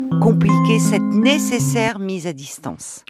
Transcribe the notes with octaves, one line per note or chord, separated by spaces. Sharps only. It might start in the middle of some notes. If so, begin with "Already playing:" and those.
Already playing: C4
E3
C4 C6
G#3
C4
C#3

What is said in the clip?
compliquer cette nécessaire mise à distance.